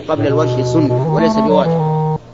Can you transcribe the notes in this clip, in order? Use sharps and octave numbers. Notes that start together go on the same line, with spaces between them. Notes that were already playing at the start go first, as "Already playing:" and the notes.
A2
B2
B2
C3
E3
D#3
A3
A3
F#3
E3
D#3